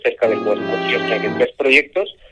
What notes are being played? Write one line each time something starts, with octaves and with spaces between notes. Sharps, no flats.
A#2 G3 C#4 E4 G#4
F3 G#3 C#4 E4 G4
F3 G#3 C#4 E4
E3 A#3 E4 G#4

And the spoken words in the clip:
cerca de 433 proyectos,